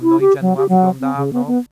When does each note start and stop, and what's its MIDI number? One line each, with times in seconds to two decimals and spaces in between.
0.02 0.19 64
0.21 0.33 67
0.42 0.54 54
0.57 0.68 67
0.69 0.90 54
1.01 1.12 60
1.16 1.33 49
1.33 1.42 59
1.47 1.58 59